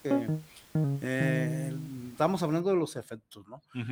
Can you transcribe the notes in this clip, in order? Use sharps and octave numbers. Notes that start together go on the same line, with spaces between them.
C#4
D#3
D#3
C#3
D#3